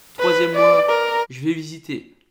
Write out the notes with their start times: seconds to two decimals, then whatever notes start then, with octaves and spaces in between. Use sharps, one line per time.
0.19 B4
0.54 D5
0.89 A#4